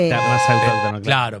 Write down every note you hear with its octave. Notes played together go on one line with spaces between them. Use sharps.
C5 G#5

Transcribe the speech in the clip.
está- más los- autóctono, eh, claro.